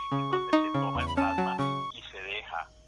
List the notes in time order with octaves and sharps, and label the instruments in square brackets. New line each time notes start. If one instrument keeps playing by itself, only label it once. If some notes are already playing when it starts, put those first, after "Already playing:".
Already playing: [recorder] C#6
[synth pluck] C#3
F#4
D#4
C#3
[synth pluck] E2 [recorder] C#6
[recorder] B5
[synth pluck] C#4 [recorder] A5
[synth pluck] F#3
[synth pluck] C#3 [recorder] C#6